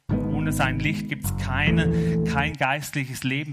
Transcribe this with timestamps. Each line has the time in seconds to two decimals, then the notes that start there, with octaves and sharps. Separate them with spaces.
0.09 G#1 D#3 G#3 B3
1.24 F#1
1.66 A#1 D#2 E3 A3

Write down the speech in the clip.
Ohne sein Licht gibt es kein geistliches Leben.